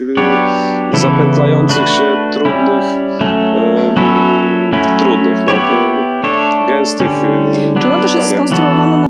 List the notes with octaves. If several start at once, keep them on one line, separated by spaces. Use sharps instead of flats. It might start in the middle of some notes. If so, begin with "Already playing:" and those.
F#3 B3 D4 G4 C#5
C#3 E3 B3 E4 A4
A3 D4 F#4 B4
G3 C#4 E4
F#3 A3 C#4
F#3 C#4 E4 A4
F#3 A3 C#4 E4
B3 E4 G4 C#5
A3 D4 A4 C#5
D3 G3 C#4
F#3 B3 D4
E3 B3 F#4 A4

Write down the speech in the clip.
y, zapętlających się, trudnych, em, trudnych, no, y, gęstych y, Czy ona też jest skonstruowana na